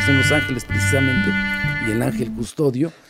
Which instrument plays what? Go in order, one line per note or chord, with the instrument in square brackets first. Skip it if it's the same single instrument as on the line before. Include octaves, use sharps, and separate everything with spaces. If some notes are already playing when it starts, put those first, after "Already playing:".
Already playing: [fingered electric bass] G2 [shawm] D4
[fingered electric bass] D3
[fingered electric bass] G2 [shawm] D4
[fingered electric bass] G3
D3
A3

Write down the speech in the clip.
hicieron Los Ángeles precisamente, y el ángel custodio,